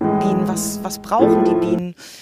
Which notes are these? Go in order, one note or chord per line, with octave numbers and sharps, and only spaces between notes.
A2 E3 G#3
A2 F3 A3